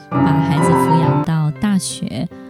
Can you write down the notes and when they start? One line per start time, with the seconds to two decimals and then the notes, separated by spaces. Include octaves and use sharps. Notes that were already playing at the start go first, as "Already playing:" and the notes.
0.11 F#2 C#3 E3 D6
0.57 F2 C3 F3 B5
0.72 B5
0.87 A#5
1.02 D3 F3 A5